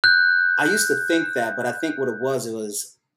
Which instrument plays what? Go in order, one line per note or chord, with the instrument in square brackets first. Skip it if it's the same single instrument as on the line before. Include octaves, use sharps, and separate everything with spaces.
[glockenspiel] F#6 G6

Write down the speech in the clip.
I used to think that, but I think what it was, it was